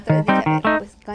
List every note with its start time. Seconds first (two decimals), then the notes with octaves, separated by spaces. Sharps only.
0.09 D#3
0.28 G3 C4 D#4
0.46 D#3
0.65 A3 D#4